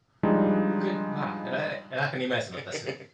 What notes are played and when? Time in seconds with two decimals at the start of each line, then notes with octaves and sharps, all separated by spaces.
0.23 F3 G3 G#3 D4 D#4